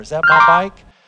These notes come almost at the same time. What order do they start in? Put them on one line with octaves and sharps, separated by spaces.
F6 G6 C6 A#5 D6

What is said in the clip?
Is that my bike?